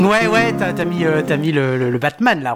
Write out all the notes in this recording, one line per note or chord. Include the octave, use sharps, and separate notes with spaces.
F3
C#3
G#3
G#3
F3
C#3
C4
G3